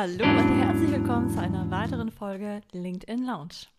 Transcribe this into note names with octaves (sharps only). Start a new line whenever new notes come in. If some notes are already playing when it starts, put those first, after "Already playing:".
E2 G#2 E3 F#3 C#4 D4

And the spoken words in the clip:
Hallo und herzlich willkommen zu einer weiteren Folge LinkedIn Lounge.